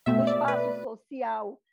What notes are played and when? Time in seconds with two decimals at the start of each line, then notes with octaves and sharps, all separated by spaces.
0.06 B2 A3 C4 E5
0.27 D5
0.48 B4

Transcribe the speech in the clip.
no espaço social,